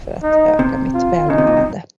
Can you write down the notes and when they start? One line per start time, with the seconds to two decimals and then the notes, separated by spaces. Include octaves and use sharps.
0.23 D#4
0.59 C3
0.94 F4
1.29 C#3 D#4
1.38 C3
1.47 A#2
1.57 C3